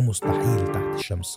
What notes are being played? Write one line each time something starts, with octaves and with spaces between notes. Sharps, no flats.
F2 D3 G3 A4
F4
G4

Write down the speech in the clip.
مستحيل تحت الشمس.